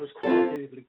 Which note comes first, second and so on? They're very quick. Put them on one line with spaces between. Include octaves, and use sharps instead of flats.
A4 C4 F4